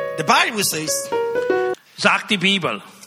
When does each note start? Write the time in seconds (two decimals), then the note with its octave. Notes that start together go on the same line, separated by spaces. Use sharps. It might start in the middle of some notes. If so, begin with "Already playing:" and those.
Already playing: B4 C#5 D#5
0.88 C#5
1.12 A#4
1.35 B4
1.50 F#4